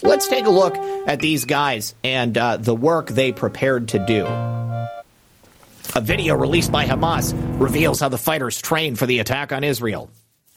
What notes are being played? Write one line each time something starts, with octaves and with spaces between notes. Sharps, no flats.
G4
D#7
C#4
D5 F5
A#2 C5
D5 F5
G1
A#1 G2 A#2
B1 B2 E3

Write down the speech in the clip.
Let's take a look at these guys and uh, the work they prepared to do. A video released by Hamas reveals how the fighters trained for the attack on Israel.